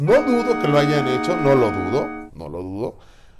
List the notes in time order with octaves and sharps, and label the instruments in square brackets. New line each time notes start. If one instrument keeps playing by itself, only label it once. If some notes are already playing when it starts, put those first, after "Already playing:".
[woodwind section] A#3 D#4 G#4 F#5